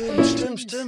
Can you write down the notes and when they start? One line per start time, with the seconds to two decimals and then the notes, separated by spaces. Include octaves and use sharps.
0.09 D4
0.18 A#2 C#4 E4